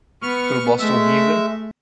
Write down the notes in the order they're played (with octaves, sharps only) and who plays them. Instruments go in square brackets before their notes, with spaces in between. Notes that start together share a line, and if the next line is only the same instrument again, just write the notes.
[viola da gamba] B3 [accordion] C#6 F6
[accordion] G#3 E5 [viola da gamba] A3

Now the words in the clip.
para o Boston River.